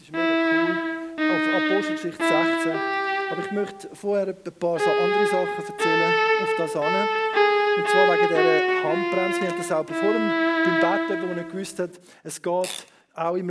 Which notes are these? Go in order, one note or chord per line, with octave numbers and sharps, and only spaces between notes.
E4
D#4
E4
G4
G#4
A4
A4
G#4
G#4
F#4
F4
E4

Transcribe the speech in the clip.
Das ist mega cool. Auf Apostelgeschichte 16. Aber ich möchte vorher ein paar so andere Sachen erzählen, auf das an. Und zwar wegen dieser Handbremse. Wir haben das auch bevor beim Bett, wo nicht gewusst hat, es geht auch im